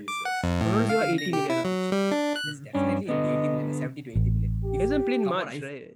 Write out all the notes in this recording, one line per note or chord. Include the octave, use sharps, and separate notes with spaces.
D6
F#5
F2
A2
F5
A#6
G4
E4
F#3
G3
D4
F#6
G2 C#4 D4
D3 B3 D#5
A1
G4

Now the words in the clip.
Jesus. Bernardo Silva 80 million. uh. each. Yes, definitely it'll be 80 million, uh, 70 to 80 million. If, He hasn't played come on, much, if- right?